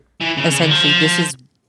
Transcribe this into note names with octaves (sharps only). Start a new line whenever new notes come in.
E3
C#3
C#3
D3
F3